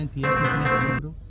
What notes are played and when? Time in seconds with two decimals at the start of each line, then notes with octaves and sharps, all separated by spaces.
0.23 B2 A3 C4
0.36 C4
0.44 B3 D4
0.65 A3 C4
0.81 C4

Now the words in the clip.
entidad sin fines de lucro,